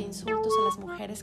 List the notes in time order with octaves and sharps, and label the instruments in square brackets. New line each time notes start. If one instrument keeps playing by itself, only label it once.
[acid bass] A4
[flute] C#6
F4